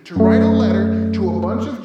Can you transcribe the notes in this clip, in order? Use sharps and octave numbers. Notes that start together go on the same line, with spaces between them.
F#2 A3